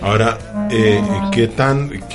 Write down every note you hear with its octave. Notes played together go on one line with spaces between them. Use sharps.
G#3
G#3
A#3
G#3
G3